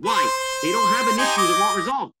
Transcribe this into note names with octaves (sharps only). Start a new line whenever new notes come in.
C5 C6
D#4 G4 G#5
D#5 D6